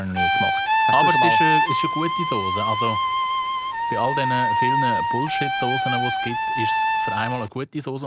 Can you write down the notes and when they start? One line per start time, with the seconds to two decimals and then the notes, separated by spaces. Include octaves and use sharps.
0.17 G5
0.68 A5
1.70 C6
3.75 A#5
5.29 G5
6.31 A5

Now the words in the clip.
ich noch nie gemacht. Hast Aber es ist, eine, es ist eine gute Soße. Also bei all diesen vielen Bullshit-Soßen, die es gibt, ist es für einmal eine gute Soße